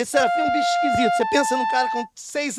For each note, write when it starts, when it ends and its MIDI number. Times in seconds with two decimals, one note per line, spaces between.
0.15 1.17 77
1.20 2.02 81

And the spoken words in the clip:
esse serafim é um bicho esquisito. Você pensa num cara com seis